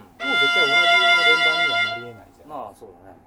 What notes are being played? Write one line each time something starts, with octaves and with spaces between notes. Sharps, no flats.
F5 B5